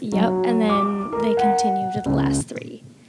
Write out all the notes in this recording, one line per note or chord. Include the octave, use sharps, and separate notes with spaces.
F#3
D6
A#4
F#5
C#2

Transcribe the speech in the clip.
Yep, and then they continued to the last three.